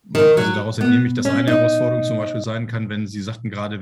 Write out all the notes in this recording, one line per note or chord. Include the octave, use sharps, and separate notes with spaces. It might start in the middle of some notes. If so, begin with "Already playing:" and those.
D#3
F#3
B3
C#4
D#4